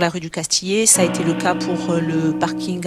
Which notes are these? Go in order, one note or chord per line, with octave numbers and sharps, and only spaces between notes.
B2 F#3 D4 D#4 C#5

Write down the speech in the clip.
la rue du Castillet, ça a été le cas pour le parking